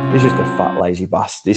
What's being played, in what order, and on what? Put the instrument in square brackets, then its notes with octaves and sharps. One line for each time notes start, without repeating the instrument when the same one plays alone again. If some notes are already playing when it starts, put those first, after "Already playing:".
Already playing: [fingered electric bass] C3 [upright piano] C#4 F4
[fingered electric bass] F#3 [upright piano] C4